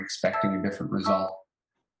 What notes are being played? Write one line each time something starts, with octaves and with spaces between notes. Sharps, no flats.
E5 A5 E6
E5 A5 C#6 E6